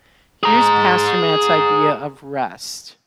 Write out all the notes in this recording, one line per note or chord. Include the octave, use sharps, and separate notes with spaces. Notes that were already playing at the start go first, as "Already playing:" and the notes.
G#4 A#5